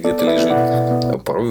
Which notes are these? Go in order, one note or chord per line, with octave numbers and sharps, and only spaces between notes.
B3 A4 D5
D5
B3
B4 E5
E4
D5 F#5
B2
B2
B3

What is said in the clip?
где-то лежит. Порой